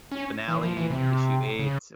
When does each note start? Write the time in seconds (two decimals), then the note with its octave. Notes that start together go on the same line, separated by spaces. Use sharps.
0.12 C#4
0.48 E3
0.63 F3
0.77 E3
0.90 C3
1.59 C#3